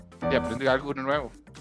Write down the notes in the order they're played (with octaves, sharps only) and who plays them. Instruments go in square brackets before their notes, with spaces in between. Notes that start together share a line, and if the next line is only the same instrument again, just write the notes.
[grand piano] E2 D5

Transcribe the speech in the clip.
de aprender algo nuevo,